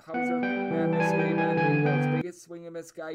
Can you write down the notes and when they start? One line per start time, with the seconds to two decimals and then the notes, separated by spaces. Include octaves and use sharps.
0.14 B3 F#5
0.43 G3 G5
0.71 E3
0.93 A5
1.00 G3 G#5
1.19 G5
1.29 E3
1.38 G#5
1.57 D3 G#5
1.85 B3 G5